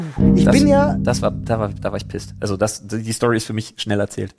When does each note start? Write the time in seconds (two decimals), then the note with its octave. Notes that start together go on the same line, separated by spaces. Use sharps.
0.18 G1 C2 D#3